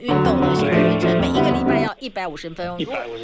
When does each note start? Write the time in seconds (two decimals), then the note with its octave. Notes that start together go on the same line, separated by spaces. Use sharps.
0.08 D3 F#3
0.24 F2
0.40 D3 F#3
0.56 A2
0.72 F3 A3 D4
0.87 A2
1.03 F3 A3 D4
1.19 F2
1.34 D3 G3 B3 E4
1.51 F2
1.66 D3 G3 B3 E4